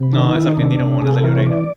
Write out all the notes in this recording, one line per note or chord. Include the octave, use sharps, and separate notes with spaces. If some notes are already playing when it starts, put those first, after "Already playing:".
Already playing: C3
D#3 D4
D#4
D#3 E4
D#4
C3 D4
C3
C3 G#4
A4
E3 A#4
C#5
E3 D5